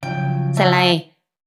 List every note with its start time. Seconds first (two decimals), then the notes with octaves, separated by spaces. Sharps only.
0.03 C#3 F3 F#3 G5
0.57 A3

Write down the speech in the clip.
Sẽ này